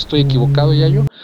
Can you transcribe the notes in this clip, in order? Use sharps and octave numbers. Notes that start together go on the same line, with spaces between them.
C#3
C3
C#3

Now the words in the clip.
estoy equivocado, Yayo,